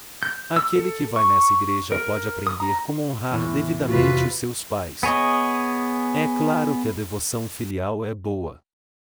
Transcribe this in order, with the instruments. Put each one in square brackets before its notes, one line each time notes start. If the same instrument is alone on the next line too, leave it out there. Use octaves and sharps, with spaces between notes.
[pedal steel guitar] G6
E6
A4
C#6
A#4
D#6
A#5
[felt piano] E2 A2 E3
[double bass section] F1 C3 [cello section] F4 B4 [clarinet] F#4
[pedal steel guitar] B3 G#4 C#5 D#5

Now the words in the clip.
Aquele que vai nessa igreja pode aprender como honrar devidamente os seus pais. É claro que a devoção filial é boa.